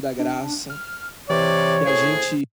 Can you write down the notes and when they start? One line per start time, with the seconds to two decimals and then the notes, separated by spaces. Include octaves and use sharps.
0.19 D4
0.70 F6
1.30 C3 E3 C#5 D5
1.86 A2 G#4 C5